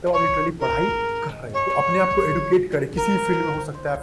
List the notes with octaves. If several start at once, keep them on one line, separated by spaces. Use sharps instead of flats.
C#5
A#4
C#5
A#4